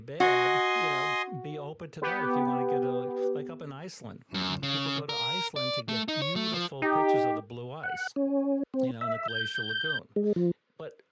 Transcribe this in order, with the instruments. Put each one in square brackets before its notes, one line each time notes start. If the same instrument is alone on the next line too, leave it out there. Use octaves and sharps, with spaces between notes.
[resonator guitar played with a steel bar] F#4 [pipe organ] D#5 G#5 C6
[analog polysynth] B3 G4
[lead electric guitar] F#2
C#3
A#4
D5
A3
D#4
C#5
A3
F3
[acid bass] D#4 [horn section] G4
[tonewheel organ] F#5
C#4
C4
E5
G6
G#3
F3